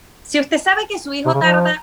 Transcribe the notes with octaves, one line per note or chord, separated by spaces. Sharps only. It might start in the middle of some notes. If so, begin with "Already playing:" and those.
C3
C#3
F3